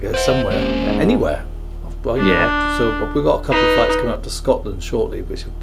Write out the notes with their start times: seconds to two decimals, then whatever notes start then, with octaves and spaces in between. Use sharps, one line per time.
0.14 B4 C5 E5 F#5
0.51 C3 G#3 A#3 C#4
0.86 G#2
2.16 D4
3.48 D#4 B4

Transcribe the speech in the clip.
go somewhere, yeah, anywhere. Well, Yeah. know, so we've got a couple of flights coming up to Scotland shortly, which are